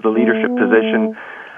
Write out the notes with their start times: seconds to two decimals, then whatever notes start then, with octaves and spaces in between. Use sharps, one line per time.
0.13 A3
0.46 B3
0.78 A3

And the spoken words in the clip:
the leadership position